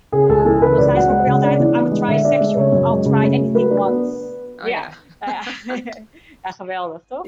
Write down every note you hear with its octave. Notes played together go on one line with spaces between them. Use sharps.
C#3 G#4
C#2 A4
E3 A4
C#3 B4
C#2 D5
F#3 F#5
G#3 F#5
C#3
D4
E3
B3
G#3
D3 E5
D4
G#3
C#3 C#5
F#2
G#3
C#3
A3
F#3
F#3 B4
D4
B3